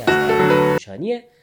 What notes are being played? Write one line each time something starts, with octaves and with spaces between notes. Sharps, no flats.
D2 F#4
A4
D3 F#3
B4